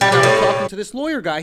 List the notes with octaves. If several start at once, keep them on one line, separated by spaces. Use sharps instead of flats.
G3
C3
A2